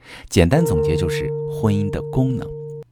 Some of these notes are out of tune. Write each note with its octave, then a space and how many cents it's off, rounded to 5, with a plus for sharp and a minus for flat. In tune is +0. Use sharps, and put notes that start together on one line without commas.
D3 -5 A#4 -30